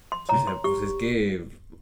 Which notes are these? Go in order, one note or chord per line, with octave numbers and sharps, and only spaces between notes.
C6
C#5 A#5
C6
G4 C#6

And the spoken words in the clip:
Sí. O sea, pues es que